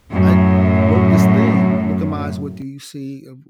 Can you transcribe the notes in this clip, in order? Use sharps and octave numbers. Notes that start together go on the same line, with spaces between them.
F#2 A2